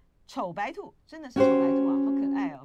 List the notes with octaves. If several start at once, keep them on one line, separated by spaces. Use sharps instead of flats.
C#4 F#4 G4 C5